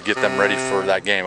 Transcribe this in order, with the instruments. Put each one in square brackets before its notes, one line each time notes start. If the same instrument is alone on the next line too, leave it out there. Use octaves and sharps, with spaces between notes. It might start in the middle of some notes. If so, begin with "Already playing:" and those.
[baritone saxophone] C3